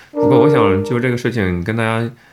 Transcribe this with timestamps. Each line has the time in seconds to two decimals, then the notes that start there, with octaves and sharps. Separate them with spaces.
0.16 D4 A#4